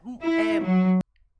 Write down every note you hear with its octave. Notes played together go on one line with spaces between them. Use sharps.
E4
F#3